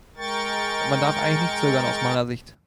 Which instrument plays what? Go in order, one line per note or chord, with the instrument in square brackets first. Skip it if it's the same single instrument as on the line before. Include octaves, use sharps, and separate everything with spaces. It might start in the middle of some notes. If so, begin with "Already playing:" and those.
[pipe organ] G#3 A#4 G5 C#6 A6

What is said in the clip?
Man darf eigentlich nicht zögern aus meiner Sicht.